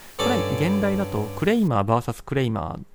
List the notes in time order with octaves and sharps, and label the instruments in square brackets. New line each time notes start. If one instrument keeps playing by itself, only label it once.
[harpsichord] G2 D3 C#4 A4 D5 D6